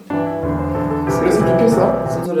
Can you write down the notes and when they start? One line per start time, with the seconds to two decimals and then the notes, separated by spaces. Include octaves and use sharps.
0.10 G2 E3 D4
0.26 E4
0.43 E2 D3
0.59 C5
0.75 E2 D3 A4
0.91 A4
1.07 C2 C3 E3 G4
1.30 G4
1.39 C2 C3 E3 E4
1.71 C2 C3 E3
2.04 C3 E3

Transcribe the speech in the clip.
있어. 아, 그랬으면 좋겠어 쓴소리